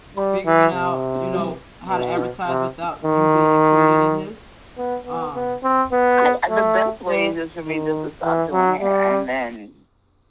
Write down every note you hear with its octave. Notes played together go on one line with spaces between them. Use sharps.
G3
E3
C3
B2
C3
D#3
B3
B3
B3
C4
B3
A3
G3
D#3
E3
F#3
G3